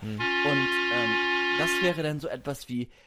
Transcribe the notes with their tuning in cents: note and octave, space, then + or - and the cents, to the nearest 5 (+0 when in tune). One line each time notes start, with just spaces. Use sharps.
C#4 +0 F4 +20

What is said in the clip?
Mhm. Und ähm, das wäre dann so etwas wie